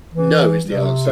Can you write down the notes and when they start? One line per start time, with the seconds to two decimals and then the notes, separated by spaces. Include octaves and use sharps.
0.14 E3
0.71 C3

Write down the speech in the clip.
no is the No, answer.